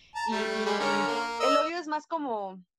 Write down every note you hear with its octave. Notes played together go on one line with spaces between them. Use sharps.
A5 A#5
G3 A3
G3 G#3
D3 C#4 A#4
A#3
D#5 E6